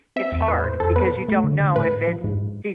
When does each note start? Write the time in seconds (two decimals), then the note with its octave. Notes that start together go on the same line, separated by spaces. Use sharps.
0.16 C4 E5
0.32 E2
0.48 A2 B4
0.64 A2 C5
0.80 F2 A4
0.96 B3 B4
1.12 B2
1.29 A3
1.44 D3
1.60 D3
1.76 A2 B4
1.93 A2
2.08 F3
2.24 G#2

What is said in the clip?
it's hard because you don't know if it's C.